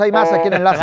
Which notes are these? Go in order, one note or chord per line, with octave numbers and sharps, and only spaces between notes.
E3